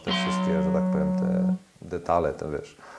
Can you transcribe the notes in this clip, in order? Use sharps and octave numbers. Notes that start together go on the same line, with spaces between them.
F#3 C6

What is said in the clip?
te wszystkie, że tak powiem, te detale, te wiesz,